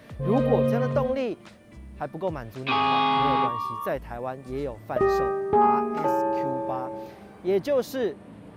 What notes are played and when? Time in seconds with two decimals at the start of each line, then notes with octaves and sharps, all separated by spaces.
0.19 C#3 A#3 C5 D#5
2.69 C3 G#4 A#5 C#6 D6
4.96 G4 D#5
5.53 A#3 G#4 G#5
6.04 E4 C#5 A5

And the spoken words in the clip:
如果这样的动力 还不够满足你的话，没有关系，在台湾也有贩售 RS Q 八 也就是